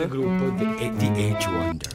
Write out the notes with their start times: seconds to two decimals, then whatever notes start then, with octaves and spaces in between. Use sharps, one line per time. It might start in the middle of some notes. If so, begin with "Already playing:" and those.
0.19 F#3
0.58 A3
0.93 G#2
1.30 E4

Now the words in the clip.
del gruppo di, di Eight Wonder.